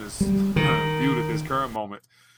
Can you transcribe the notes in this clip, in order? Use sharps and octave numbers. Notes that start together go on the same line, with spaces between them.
G3
D#3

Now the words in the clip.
is viewed at this current moment